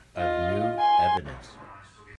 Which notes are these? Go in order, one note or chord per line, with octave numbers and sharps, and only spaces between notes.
F4 D#5
G#5 C6